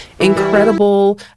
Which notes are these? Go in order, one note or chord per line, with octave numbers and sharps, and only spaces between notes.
E3 E4
G3
G3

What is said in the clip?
incredible